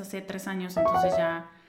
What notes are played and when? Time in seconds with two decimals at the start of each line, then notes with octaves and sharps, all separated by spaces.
0.77 E5
0.85 C#6
0.94 F#5
1.03 C#5
1.12 E5